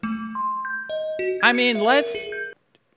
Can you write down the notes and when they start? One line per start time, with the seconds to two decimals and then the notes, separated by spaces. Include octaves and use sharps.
0.03 A3
0.35 C6
0.65 G6
0.89 D#5
1.19 F#4
1.40 G#6
1.55 C#7
1.75 E5
1.91 A#4
2.15 G#4
2.32 G6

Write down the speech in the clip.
I mean, let's